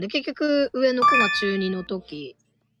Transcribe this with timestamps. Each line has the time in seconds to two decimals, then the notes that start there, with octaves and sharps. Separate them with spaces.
1.02 D6
1.08 A6
1.14 D#7
1.20 A6